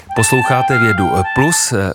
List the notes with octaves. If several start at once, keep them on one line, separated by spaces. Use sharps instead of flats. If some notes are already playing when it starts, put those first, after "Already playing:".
G5
A5
G5
F5
G5
A5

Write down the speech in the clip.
Posloucháte vědu plus.